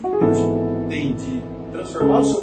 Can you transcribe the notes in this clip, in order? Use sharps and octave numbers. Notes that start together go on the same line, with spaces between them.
F#4
G#4
G#1 G#2 E3 B3 A4
C#2 C#3 G#3 A4